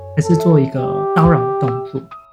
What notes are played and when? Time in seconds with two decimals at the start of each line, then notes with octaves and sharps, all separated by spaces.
0.24 A4
0.77 G4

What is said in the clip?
还是做一个骚扰的动作。